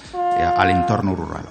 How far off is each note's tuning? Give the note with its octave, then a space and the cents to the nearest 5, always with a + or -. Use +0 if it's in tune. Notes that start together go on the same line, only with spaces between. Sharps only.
F4 +20